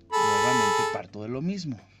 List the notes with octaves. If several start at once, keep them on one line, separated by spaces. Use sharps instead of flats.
G#4 A4 B5